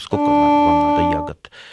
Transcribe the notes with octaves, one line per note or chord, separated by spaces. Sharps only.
D4